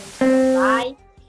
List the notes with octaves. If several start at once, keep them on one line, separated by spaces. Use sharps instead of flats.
C4